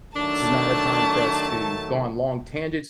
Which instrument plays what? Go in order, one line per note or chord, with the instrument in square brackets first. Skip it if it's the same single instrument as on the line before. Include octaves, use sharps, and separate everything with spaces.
[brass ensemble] D#3 F#3 A3 [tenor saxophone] D4 [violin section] A5